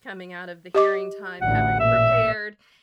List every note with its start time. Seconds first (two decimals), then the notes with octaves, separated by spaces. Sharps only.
0.75 G4 D#5 D6
1.42 A1 D2 F#5
1.80 A#2 E5